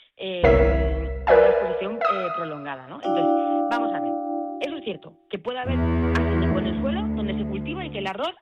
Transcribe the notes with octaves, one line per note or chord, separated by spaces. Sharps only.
G1 C2 A#4 C#5 E5 B6
A#4 B4 D5 E5 G#5
E5 D#6
D4 E4 F#4 D5 F5 G5
E2
D2